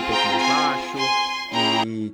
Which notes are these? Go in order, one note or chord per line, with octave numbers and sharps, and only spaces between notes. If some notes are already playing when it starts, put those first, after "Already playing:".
Already playing: C4 F4 G#4
G5 A#5
G#5 C6
G#5 C6
A#3 C#4 E4 G#4 G5 A#5